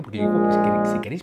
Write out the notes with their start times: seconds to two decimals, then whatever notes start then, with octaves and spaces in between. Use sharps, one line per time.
0.15 A#1 A#2 G#3